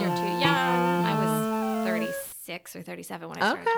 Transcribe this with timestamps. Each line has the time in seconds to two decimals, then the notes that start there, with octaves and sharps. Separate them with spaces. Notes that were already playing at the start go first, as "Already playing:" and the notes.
Already playing: F3
0.09 A5
0.44 E3
0.56 F3
1.04 A3
1.51 A5
1.62 G5
1.74 F5
1.86 E5
1.98 D5
2.01 C#5